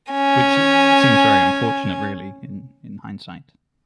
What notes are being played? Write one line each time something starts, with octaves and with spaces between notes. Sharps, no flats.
C#4 G#5